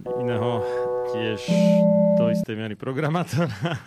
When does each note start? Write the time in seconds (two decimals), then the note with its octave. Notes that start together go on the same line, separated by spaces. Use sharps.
0.06 B2
1.48 F3 G#3 D4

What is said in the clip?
iného tiež do istej miery programátora